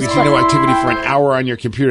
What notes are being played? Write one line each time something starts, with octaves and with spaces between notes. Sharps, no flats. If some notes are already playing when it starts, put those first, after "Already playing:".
Already playing: E4 D5
C6
C6
C6
G5
C5